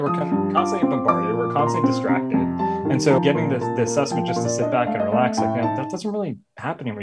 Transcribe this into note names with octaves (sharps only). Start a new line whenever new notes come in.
F3 D#6
G2
F4 D6
C4
F3 D6
A#2
A#2 C6
A#5
C6
C4
C3 A#5
F2
G3 A5
D#3
F3 A#5
A#2
A#2 A5
A#3
F3 G5
F5
A#2
D5
D4 D#5
D#5
A3 F5
D#5
A3 D#5
A2 G5
D#4 A5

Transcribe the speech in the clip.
We're con- constantly bombarded, we're constantly distracted. And so getting the, the assessment just to sit back and relax, like, you know, that doesn't really happen anymore.